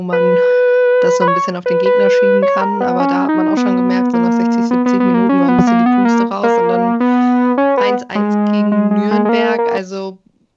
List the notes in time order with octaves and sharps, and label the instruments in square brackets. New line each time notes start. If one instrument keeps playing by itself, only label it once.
[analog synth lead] B4
B4
C#5
B4
B4
C#5
A#4
B3
C#4
D#4
B3
A#3
B3
B3
B3
A#3
C#4
B3
A#3
B3
A#3
A#3
B3
C#4
B3
G#3
G#3
G#3
G#3
G#3
A#3
A#3